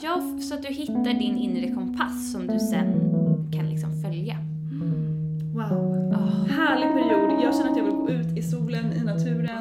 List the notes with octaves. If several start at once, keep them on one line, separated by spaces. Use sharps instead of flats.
C#4
A3
B3
A3
G#3
F#3
E3
E3
D#3
D#3
E3
D#3
F#3
G#3
C#4
D#4
D#4
E4
E4
D#4
C#4
D#4
C#4
D#4
E3
D#3
E3
E3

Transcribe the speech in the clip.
Ja, så att du hittar din inre kompass som du sen kan liksom följa. Wow. Ah. Härlig period. Jag känner att jag vill gå ut i solen, i naturen.